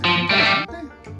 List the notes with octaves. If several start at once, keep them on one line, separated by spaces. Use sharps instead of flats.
F3
G3
A3
G3